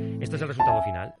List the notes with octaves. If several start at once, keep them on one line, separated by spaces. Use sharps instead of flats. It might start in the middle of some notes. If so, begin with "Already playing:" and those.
Already playing: A2 E3 A3 C4
A5
E5 G#5